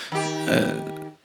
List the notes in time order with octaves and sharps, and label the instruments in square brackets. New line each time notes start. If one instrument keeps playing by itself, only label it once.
[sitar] D#3 G4